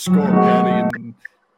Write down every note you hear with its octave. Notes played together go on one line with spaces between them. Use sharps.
F#3
G#3
A3
D#3 G#3 B3 D#4 F#4
A3